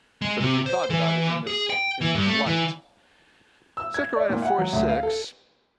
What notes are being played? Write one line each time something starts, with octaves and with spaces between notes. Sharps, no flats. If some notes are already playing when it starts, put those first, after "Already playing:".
G#3
C3
C5
E3
G#4
G5
E3
G2
A3
E3
E6
G#6
D5
A#2
F#5
F#3
D2
F5
A4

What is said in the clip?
But if we thought about it in this, in this light, Zechariah 4 6,